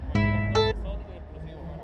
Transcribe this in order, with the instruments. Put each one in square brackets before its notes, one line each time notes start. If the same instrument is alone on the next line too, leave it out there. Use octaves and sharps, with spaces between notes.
[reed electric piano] G#2 [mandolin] E4
[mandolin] A4